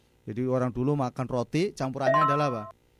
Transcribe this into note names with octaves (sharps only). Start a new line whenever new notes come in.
E5
C6
E6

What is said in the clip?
Jadi orang dulu makan roti, campurannya adalah apa?